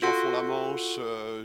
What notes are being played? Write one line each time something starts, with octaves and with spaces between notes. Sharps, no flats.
F4 F#4 A4 F#5 C6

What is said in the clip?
gens font la manche, euh,